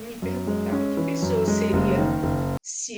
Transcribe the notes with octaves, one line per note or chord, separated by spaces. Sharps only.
F#2
G#3
C#4
E3
F#2
G#3
F#1
D#3
F#1